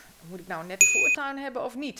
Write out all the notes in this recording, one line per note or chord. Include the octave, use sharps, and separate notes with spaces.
D#7